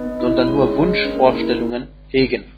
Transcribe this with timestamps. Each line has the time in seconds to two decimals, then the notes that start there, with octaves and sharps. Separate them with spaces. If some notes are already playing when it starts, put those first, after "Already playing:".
Already playing: B3 D#4 D#5
0.20 E4
0.47 G#3 C#4 C#5
0.69 D#4 D#5
0.76 G#3
0.90 C#4 C#5
1.05 C#3 B4
1.11 A#3 A#4
1.32 A#3 E4 A#4